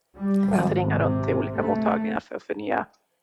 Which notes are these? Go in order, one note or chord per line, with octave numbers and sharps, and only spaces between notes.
G3
G#1
C3
A3